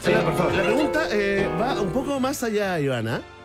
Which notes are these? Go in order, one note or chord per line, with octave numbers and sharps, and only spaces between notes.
D3 F3 G#3 B3 D5 E5
D#5 F5
A#4 C5
B4 C#5
A4 B4
D#3 G3 B3 F#4 G#4
F4 G4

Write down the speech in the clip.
Sí, la, por favor. La pregunta eh, va un poco más allá, Ivana.